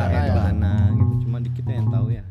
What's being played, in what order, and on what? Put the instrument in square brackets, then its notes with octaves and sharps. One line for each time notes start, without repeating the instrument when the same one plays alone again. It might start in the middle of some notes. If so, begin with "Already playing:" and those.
Already playing: [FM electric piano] F#2
E2
F#2
E2
F#2
E2
F#2
A2
G2
B2
B2
A2
A2
B2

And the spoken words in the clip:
di ya. Bahana gitu. Cuma dikit yang tahu ya